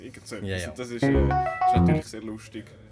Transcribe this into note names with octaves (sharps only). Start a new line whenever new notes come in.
C#3
C#2
F#4
E5
F#4
F2
D#3